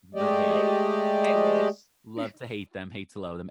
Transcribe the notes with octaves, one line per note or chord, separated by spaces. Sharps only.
G#3 A3 G4 D5 D#5